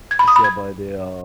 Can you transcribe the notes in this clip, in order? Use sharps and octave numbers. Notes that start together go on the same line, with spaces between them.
G#6
B5
D#6
B5
G#6